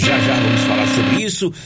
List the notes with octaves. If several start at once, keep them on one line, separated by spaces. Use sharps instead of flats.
C4 D4